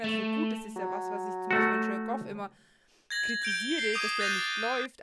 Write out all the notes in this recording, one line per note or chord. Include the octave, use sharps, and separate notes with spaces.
A3
F#3
A3 F#4
G#6 A#6 F#7
G6 D7 F7 G7
C7
D6 D#6 G#6 D#7 F7
F#6 G6 A6 A#6 D#7 F7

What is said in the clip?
ja so gut. Das ist ja was, was ich zum Beispiel an Joe Goff immer kritisiere, dass der nicht läuft,